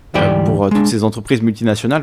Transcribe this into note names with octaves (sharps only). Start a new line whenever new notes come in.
D2 G#2 E3 G3 D5 G5
G#3 D4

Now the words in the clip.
pour toutes ces entreprises multinationales.